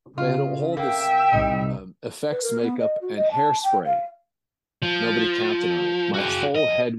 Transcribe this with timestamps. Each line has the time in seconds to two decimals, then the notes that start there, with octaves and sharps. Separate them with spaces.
0.18 C#3 F4
0.77 A#3 E5 G5
1.33 C2 D#4
2.31 B4
2.43 A#4
2.62 B3
2.79 D#5
3.01 F#4
3.16 D#5
3.31 A5
3.63 G5
3.85 F5
4.82 F3
6.14 F#4 G#4
6.55 D#5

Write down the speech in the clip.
They had all this um, effects makeup and hairspray Nobody counted on it. My whole head